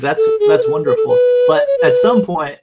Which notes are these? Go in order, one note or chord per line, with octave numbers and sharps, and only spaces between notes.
A4
G#4
B4
A4
B4
A4
B4
D5
C#5
B4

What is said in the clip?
that's that's wonderful. But at some point